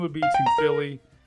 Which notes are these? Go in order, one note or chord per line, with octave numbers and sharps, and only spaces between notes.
F5
G5
A#5
A#4